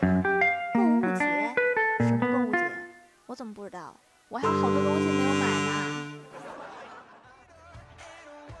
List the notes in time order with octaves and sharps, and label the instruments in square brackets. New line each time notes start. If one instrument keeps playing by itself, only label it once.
[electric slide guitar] F#2
G4
F5
A#3
F#3
D4
B4
A4
A#2
B3
F4
[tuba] G2 [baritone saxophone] D3 [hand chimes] A4 C6 E6